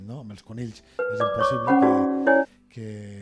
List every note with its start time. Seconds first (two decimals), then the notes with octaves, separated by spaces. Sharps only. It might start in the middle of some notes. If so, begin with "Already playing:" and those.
0.99 B4
1.20 D5 D6
1.39 C#5 C#6 D6
1.67 C#4 C5 F#5 B5
1.82 D#4 F#4 G#4 D5
2.27 E4 C#5 D5 G#5